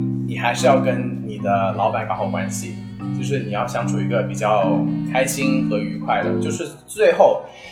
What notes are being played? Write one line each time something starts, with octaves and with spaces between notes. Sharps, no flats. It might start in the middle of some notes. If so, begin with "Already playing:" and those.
Already playing: B2 G3 C4 E4
B2 G3 C4 E4
A2 G3 B3
A2 G3 B3
C3 G3 D4
C3 G3 D4
E3 A3 D4
E3 A3 D4
A2 G3 B3 F4 A4